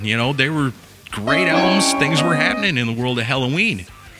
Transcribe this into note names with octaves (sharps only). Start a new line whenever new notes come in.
C#4 D#5 E5
G2 C4 E4 C#5 G5
B3 D#5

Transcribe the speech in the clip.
You know, they were great albums, things were happening in the world of Helloween.